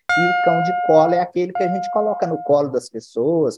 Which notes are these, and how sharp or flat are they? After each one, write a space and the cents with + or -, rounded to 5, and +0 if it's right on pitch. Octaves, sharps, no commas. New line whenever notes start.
F5 +35
F5 +25